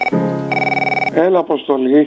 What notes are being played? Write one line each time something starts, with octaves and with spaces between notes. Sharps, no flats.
C#3 F3 G#3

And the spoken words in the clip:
Έλα, Αποστολή.